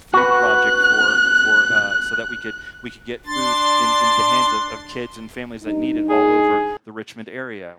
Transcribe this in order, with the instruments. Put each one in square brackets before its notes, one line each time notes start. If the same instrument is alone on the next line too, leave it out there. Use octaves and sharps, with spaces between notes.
[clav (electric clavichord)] F#4 B4 [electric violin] F#6
[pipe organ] D4 C6 A6
[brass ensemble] G2 D#4
[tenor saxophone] G#4